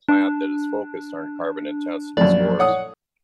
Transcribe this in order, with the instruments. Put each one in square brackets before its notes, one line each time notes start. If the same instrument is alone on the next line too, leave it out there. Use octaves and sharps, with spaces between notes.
[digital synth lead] D4
[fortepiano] A#1 F#2 [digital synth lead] D5
[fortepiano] C#5 F#5 D#6